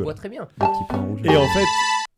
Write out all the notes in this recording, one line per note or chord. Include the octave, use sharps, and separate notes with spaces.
G3 G#5 A5
B3 C#4
A3 G4 G#4 A5 B5